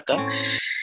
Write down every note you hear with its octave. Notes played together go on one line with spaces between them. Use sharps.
C#4
A2 C4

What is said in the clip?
acá.